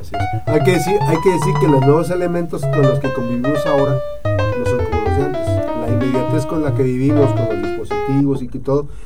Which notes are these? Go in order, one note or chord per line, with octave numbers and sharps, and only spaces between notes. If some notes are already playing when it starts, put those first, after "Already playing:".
F5
G2 F#5
A2
A#2 E5
C3 F5
F#5
G#5
C#3 A5
B5
A#5
D3 B5
B5
A#5
F5
C#3 E5
D#5
D5
C5
D#5
D5
C#5
D5
C3
G#2 D#5
G2 C5
G#2
B4
G2 B4
F2 A4
E2 G#4
F2 G4
F#4
E4
G2 E4
D4
D#4
G#2 D4
C#4
D#4
B2
A#2
A2 D4
E4
D#4
E4
F4
F4
G#4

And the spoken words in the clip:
Así es. Hay que decir, hay que decir que los nuevos elementos con los que convivimos ahora no son como los de antes. La inmediatez con la que vivimos, con los dispositivos y que todo,